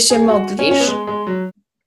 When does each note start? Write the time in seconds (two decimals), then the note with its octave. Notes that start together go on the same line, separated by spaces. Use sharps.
0.10 G#4
0.29 F#4
0.59 C#4
0.71 C#4
0.80 B3
0.87 G#3
1.07 G#3
1.27 F#3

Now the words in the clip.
się modlisz.